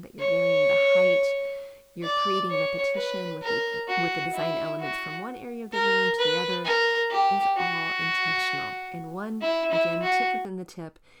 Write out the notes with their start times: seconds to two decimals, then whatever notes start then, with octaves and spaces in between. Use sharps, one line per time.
0.19 C#5
2.04 D5
2.50 C#5
2.96 B4
3.42 A#4
3.88 F#4
4.34 E4
4.80 F#4
5.73 A#4
6.19 B4
6.65 A#4
7.11 G4
7.57 F#4
9.41 E4
9.72 E4
10.03 F#4